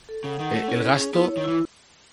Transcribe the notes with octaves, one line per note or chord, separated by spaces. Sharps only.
A4
C#3 F#5
D#3 F#5
A3 A4
C#4 E4
G#4
G#4
B3 E4
C#5
D#3
E3 E4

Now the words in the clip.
eh, el gasto